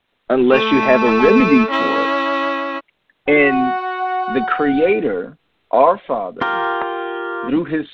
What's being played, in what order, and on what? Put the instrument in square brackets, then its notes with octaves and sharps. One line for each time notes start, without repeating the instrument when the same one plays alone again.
[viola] A3 A4
C#4 E4
[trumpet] F#4 [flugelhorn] F#5
[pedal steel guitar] F4 G4 A#4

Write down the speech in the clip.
unless you have a remedy for it." And the Creator, our Father, through His